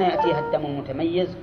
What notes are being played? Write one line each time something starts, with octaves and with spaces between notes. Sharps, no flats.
D5
A5
A#4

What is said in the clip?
يأتيها الدم المتميز